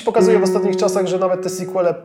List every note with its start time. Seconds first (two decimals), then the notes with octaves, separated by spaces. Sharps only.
0.18 F#3